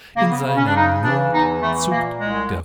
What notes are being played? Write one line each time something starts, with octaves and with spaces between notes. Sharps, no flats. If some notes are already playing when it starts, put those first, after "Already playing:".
C#3 A#3
B3
C#3
C#4
D4
C#3 D#4
E3 D4
E2 D#4
E3 A3
A#2 A#3
C2 G#3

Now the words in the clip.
In seiner Not zückt der